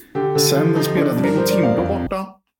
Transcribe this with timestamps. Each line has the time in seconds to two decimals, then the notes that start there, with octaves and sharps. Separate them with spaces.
0.15 D3 G4
0.35 D3
0.55 F3 F4
0.75 F3 D#4
0.97 F3 D4
1.16 G2
1.24 A#4
1.37 F3 C5
1.51 D5
1.58 F3
1.63 F5
1.78 F2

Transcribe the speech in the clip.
sen spelade vi mot Timrå borta.